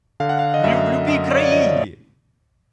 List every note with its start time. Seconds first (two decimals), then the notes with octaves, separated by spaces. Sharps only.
0.20 D3 F5
0.29 F#5
0.39 F5
0.54 D#5
0.64 F#2 E5
1.08 F#2 D#5
1.31 D5
1.37 C#5
1.44 D5
1.52 F3 D#5